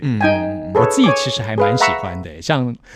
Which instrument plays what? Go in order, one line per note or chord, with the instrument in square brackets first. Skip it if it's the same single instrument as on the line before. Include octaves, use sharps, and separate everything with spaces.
[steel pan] D#4 G5 G#5
G#4 A4 B4 C#5
C#5 G#5 D6
G#4 B4 F5
E5 F#5 A#5 B5 C#6 E6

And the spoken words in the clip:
嗯嗯嗯嗯，我自己其实还蛮喜欢的，像